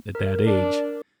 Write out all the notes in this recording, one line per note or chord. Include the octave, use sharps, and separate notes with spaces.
A#4
D4